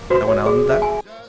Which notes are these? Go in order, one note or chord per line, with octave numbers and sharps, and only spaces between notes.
F#4 C5
C#5
G#4 D5
E5
G#5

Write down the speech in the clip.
la buena onda.